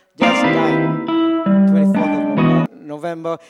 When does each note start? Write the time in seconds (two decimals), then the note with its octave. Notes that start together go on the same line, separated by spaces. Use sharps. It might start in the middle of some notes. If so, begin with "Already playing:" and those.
0.22 A#3 C4 D#4 D5 F5
0.44 D#3 A#3 C4 E4 G4 B4
1.08 E4
1.46 G3
1.95 G#3 D4 G5
2.37 E3 B3 F#4 D#5